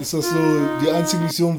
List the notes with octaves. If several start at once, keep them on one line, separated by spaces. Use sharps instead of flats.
F4
D#4
D#4